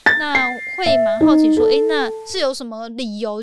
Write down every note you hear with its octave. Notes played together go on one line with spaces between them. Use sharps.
A6
C7
E5
D#4
A4